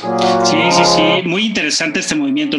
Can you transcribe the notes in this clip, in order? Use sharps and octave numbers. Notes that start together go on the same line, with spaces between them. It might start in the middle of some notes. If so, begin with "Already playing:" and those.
A#2 F#3 A#3 G#4
F#4
F4
C#3 F3 G#3 A#4
A#4